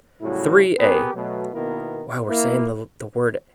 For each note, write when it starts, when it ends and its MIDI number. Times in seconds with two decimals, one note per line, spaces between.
0.21 0.64 45
0.21 0.64 49
0.21 0.64 54
0.21 0.64 55
0.21 0.64 64
0.21 0.64 66
0.79 1.12 59
0.79 1.12 67
0.79 1.12 68
0.79 1.12 70
1.14 1.47 47
1.14 1.47 54
1.14 1.47 57
1.53 2.04 47
1.53 2.04 51
1.53 2.04 58
1.53 2.04 59
1.53 2.04 64
1.53 2.04 70
2.28 2.66 58
2.28 2.66 64